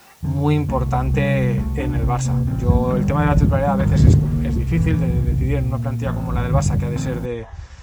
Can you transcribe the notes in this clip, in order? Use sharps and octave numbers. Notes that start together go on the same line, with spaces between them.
F2 D3
C2 A3
C3 G3
C2 A3
D4
C3 C4
A#3
A1 C4
A#3
A3
G2 D3 G3
E3
A1 F3
G3
G2 D3
A#3
A3
A3
C2 A#3
A3
A#2 E3
E3
C2
A#2
A1
G2 D3
A1 C4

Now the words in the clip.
muy importante en el Barça. Yo el tema de la titularidad a veces es, es difícil de decidir en una plantilla como la del Barça que ha de ser de,